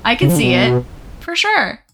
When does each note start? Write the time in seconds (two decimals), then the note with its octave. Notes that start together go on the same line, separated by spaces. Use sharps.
0.22 C#3
0.29 F3
0.36 D3
0.43 B2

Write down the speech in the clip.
I could see it for sure.